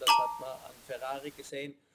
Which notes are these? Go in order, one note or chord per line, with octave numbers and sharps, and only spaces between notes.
A5 A#5 D6 F#7